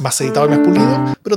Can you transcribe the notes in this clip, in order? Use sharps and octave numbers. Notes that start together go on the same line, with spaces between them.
A3
D4
C3